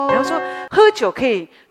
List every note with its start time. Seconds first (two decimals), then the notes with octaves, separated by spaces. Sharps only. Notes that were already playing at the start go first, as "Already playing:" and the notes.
Already playing: C#4
0.09 C5
0.25 F#4